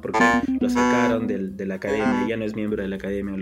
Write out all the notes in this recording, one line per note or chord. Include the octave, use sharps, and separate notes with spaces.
A2
A#2 B3
B3
C#4
C4
B3
B2
C#3
C3
B3
B2